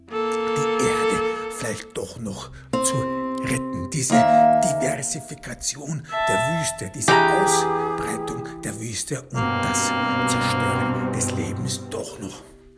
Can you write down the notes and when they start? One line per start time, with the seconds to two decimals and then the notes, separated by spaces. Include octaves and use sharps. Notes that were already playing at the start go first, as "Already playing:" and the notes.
0.11 A#3 A4
2.73 C4
4.10 D#2 A#3 E5
6.10 E5 A5
7.08 E3 G4 G#4 C#5 A#5
9.36 G2 B2 A#3 C4